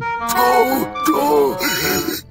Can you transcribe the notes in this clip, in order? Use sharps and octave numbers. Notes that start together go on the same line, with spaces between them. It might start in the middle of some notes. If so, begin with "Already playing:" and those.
A#4
A#3
F#4
F#5
G#2
D6
D2
F3
F#3
F#6
D3